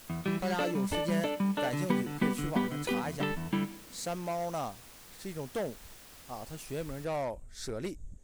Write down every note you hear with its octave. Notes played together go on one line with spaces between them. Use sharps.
E2
E3 G3
G3
D4 A4 D5
G3
D4 A4 D5
G3
D4 A4 D5
G3
D4 A4 D5
D3
G3 B3 G4 B4
D3
G3 B3 G4 B4
D3
G3 B3 G4 B4
D3
G3 B3 G4 B4
E2
D3 G3 E4 A4
E2
D3 G3 E4 A4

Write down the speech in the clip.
大家有时间感兴趣可以去网上查一下。山猫呢是一种动物啊，它学名叫舍利